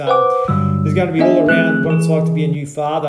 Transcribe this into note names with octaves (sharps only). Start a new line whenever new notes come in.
B4 C5 F#5 D6
G2 D3 F#3 G3 E6
B3 D4 G#4 D#5 E5 G#5
F3 A3 C4 G#4 F#6
E3 G#4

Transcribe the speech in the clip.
Um, is going to be all around what it's like to be a new father.